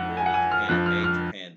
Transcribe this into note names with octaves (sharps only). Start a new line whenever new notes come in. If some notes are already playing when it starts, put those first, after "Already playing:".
Already playing: F2 F3 F#5
G#5
F#5
G#5
F6
F2 F3 F#6
F6
F6